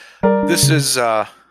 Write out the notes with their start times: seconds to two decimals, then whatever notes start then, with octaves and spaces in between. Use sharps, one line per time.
0.23 G3 A#4 D5
0.43 D4
0.63 C#3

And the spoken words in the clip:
This is uh,